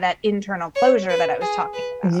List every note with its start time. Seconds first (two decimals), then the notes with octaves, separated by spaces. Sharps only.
0.76 C#5
1.09 B4
1.41 G#4
1.74 B4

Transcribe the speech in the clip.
that internal closure that I was talking about.